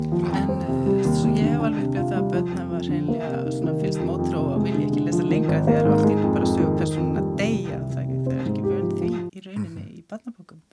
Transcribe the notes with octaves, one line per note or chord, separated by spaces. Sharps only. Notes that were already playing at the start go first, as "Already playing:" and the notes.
Already playing: D#2
F3
F2
C4
C3
G3
D#2
D#2
D3
D4
C3
F4
G3
F3
F2
F2
D3
A#3
C3
D#4
D#3
G3
F2
F2
C3
G#3
D3
D3
F3
D#3
G#1
A#3
G#2
G#3
F2
F2
D#3
D#3
F2
G3
C3
G3
C2
C2
C3
C4
G#2
G4
F3
F3